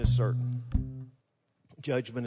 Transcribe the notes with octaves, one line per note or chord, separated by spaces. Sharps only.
B2
C3